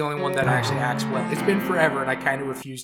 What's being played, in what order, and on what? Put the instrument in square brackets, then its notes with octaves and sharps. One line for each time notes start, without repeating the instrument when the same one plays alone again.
[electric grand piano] F#3
D#2
C#3
A3
F3
C2
C3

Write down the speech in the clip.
only one that actually Oh. acts well it's been forever and i kind of refuse